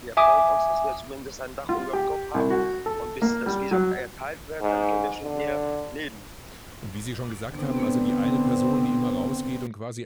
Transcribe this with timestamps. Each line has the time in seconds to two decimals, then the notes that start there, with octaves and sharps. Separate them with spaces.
0.17 E5 G#5 D6 D#6
1.69 F4
1.93 G4
2.34 C2
2.50 F#4
2.86 A4
3.22 A#3
3.46 G3
3.71 F#3
4.62 G#2
5.24 D3
7.49 D3 B3 C4